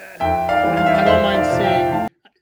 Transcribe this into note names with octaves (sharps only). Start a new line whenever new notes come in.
F2 E5 G5
D5 F5
E3 G3 C4
F5
E5
D5 F5
F2 C5 E5
E5
D5 F5
C3 F3
F5
E5 G5
A2 F5 A5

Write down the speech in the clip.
I, I- don't mind seeing.